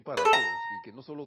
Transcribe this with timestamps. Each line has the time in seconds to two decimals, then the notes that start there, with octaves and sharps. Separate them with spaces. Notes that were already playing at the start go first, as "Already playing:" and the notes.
0.17 B4
0.25 A4
0.33 A#5